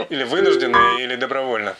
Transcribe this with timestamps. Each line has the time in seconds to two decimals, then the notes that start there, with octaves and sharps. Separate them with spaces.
0.38 F4 G4
0.73 B5 D6 G#6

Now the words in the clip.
Или вынужденно, или добровольно?